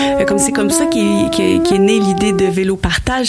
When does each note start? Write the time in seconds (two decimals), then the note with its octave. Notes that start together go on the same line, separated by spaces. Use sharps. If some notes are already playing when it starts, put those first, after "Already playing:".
Already playing: C#4
0.51 C#4
0.71 E4
1.64 F4
1.72 G4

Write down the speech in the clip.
comme c'est comme ça qu'est qui, qui est née l'idée de vélo partage.